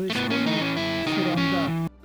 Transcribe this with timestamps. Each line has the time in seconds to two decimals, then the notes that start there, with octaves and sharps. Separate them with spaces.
0.10 A3
0.15 A2 B3
0.30 C#4
0.46 E3 D#4
0.61 C#4
0.76 F#2 E4
1.06 C#3 E3 D#4
1.37 G#2 C#4
1.67 E3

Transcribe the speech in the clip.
решҳои хӯранда